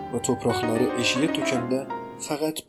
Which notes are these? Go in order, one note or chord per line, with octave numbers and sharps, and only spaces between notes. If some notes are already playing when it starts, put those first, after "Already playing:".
Already playing: D#2 D3 G3 D4 G4 G5
F#4 F#5
D#4 D#5
D4 D5
C5
C5
C#4 C#5
D#4 D#5
E4 E5
B2 G#3 C4 F4 F5
A#4 A#5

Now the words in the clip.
və torpaqları eşiyə tökəndə fəqət